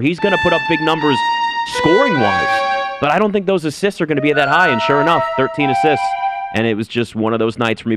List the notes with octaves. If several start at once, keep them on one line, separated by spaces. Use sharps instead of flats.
A5
A#5
B4
C#5 G5
D#5
F5 F6 F#6
E5 A#5 E6
F5 G5 B5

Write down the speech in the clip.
He's going to put up big numbers scoring wise. But I don't think those assists are going to be that high. And sure enough, 13 assists. And it was just one of those nights for me.